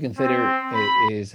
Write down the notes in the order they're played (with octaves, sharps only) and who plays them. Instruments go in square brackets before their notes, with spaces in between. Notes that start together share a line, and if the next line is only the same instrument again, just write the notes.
[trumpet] C4
B5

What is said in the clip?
consider is